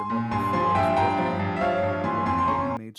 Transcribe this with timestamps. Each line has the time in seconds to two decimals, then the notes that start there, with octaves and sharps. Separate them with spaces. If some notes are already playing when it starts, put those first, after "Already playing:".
Already playing: G#5 C6
0.10 A#2
0.31 G2 G#5 C6
0.53 F3 G#5 C6
0.75 G2 E5 G5
0.96 G2 G5 A#5
1.18 F3
1.39 G2
1.56 E5
1.61 F3 C#5 F5
1.83 G2
2.04 E3 G#5 C6
2.26 F2 G#5 C6
2.38 C6
2.48 C#4 A#5 C#6